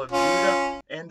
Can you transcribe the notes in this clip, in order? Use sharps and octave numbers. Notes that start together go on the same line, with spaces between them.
C#4 F4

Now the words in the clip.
of Judah and